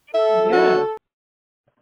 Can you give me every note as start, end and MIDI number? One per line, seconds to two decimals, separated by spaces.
0.14 0.95 69
0.14 0.46 76
0.53 0.79 66